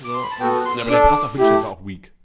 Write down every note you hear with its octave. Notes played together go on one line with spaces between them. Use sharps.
D6
C6
B5
A5
B3 F#4 A4 G5
C6
D4 A4 D6
A3 E4 G4